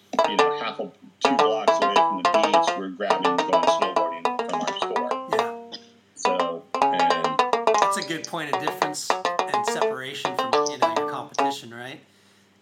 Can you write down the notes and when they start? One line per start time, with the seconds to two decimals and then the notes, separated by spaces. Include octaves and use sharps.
0.19 E4
0.24 D#3 D#4
0.39 D3 D4
1.25 C#3 C#4
1.39 D3 D4
1.68 E3 E4
1.82 F3 F4
1.96 E3 E4
2.25 F3 F4
2.34 E3 E4
2.43 D#3 D#4
2.54 E3 E4
2.67 F3 F4
3.10 D#3 D#4
3.25 D3 D4
3.38 D#3 D#4
3.53 E3 E4
3.63 D#4
3.67 E3 E4
3.82 F3 F4
3.96 E3 E4
4.25 B3
4.39 A#3
4.53 G#3
4.67 G3
4.82 F#3
4.96 B3
5.11 C4
5.33 A3
5.39 A#3
6.25 B3
6.39 C4
6.74 C4
6.82 C#3 C#4
6.99 C#4
7.10 C4
7.24 C4
7.39 B3
7.53 A#3
7.67 A3
7.74 G#3
7.82 G3
8.53 F#3
8.67 F#3
8.82 F#3
9.10 F#3
9.25 F3
9.39 F#3
9.54 G#3
9.68 A#3
9.81 A3
10.25 F#3
10.39 C4
10.53 D3 D4
10.82 E3 E4
10.96 D3 D4
11.38 C#3 C#4